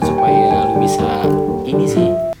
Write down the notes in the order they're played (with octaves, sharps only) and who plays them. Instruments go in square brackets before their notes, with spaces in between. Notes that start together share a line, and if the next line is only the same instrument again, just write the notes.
[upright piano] D#2 [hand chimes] G#5
[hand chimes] G5
[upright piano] D3 G3
[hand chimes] G5
[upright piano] D#2 [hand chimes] G#5
[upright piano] D3 G3 [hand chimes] G5
[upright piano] D#2
D3 G3
D#2
D3 G3
[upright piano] F3 [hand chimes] E5